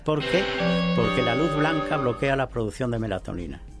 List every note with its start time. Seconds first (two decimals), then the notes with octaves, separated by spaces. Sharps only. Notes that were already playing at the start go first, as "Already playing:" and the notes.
0.21 C3 C4 C#4 B4
0.60 F3 C#5
0.97 G2 D#6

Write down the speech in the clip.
¿Por qué? Porque la luz blanca bloquea la producción de melatonina.